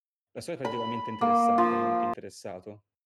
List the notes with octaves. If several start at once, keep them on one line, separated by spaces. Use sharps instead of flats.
B5
A#3
F3